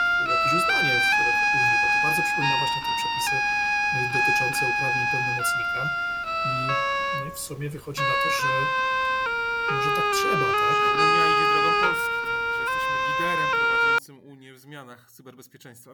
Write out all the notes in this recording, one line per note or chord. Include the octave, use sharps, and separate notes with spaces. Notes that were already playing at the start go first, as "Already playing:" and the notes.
Already playing: F5
E5
G5
G#5
A#5
A#5
G#5
G#5
G#5
F5
E5
C#5
C#5
C5
A#4
G#4
G4
G#4
G#4
A#4
A#4
C5
A#4